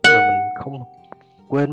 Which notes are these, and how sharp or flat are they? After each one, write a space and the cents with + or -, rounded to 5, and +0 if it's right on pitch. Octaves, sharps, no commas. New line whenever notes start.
F#5 -5